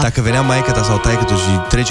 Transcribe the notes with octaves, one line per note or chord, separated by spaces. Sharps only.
F4 F#4 A#4 D#5 F#5